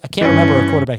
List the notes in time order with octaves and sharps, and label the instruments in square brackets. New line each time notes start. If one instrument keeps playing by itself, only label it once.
[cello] G2 C#4 [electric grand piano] E3